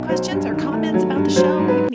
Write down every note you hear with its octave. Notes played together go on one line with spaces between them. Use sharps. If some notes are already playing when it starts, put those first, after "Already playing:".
Already playing: B1
F#3 C5
G2
D#3
A3
F#3
G2
F#3 C5
G#2
B4